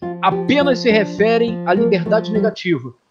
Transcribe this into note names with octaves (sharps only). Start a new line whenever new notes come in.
F3 F4
F3 G4
F3 F4
F3 D4
F3
F3
F3 A#3
F3 A3
G3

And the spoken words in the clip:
apenas se referem à liberdade negativa.